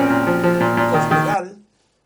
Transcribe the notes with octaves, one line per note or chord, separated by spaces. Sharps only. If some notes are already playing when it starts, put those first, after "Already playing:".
Already playing: A#2 F3 A#3 C4 C#4
A#2
F3
F3
A#2
A#2
D#3
D#3